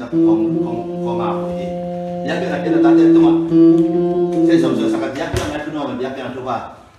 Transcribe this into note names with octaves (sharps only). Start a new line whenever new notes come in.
E3
E3
E3
F3
F3
E3
E3
F3
F3
F3
E3
C3
A2